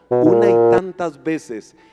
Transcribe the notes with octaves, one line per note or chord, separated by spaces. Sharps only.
B2
B2
A#2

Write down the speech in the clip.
Una y tantas veces